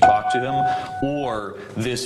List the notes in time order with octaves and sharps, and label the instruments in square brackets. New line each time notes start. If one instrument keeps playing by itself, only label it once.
[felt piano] F#5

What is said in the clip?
talk to him, or this